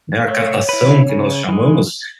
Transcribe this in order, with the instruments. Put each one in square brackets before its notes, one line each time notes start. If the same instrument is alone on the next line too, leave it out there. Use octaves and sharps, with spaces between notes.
[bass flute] B4
[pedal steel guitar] A3 [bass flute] C#5
[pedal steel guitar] E4 B4
C#3
E3 G#3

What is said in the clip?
né, a catação que nós chamamos,